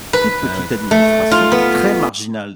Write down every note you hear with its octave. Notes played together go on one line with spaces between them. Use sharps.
B4
A3
F4
B3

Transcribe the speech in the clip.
une toute ah petite administration, très marginale